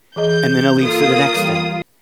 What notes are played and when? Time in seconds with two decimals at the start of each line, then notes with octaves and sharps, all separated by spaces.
0.16 E3 G#4 D#5 G6
0.82 A#3 F4 A4 D#6
1.34 E3 G3 A4 A#4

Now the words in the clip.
And then it leads to the next thing.